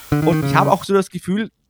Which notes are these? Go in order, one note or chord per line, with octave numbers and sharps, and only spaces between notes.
D3
D#3
D#3
C#3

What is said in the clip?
Und ich habe auch so das Gefühl,